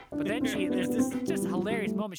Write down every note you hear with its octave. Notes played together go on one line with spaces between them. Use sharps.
D4
D4
C4
D4
B3
D4
B3
C4
B3
G3
F3
F3
G3
A3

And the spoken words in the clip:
But then she, there's this just hilarious moment.